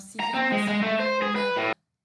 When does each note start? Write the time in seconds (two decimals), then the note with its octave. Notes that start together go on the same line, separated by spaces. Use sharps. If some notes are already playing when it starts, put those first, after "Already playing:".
0.20 A#5
0.34 C4
0.52 G#3
0.68 G#3
0.83 A3
1.00 C5
1.22 G#4
1.35 B4
1.57 A2